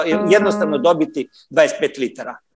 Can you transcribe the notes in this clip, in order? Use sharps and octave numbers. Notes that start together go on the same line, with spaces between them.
G#3
G#3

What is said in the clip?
jednostavno dobiti 25 litara.